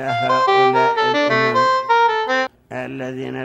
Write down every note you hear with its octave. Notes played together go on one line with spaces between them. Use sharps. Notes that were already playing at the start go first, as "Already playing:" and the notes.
F5
C5
G4
A#4
A4
D4
A3
C5
A#4
A4
C4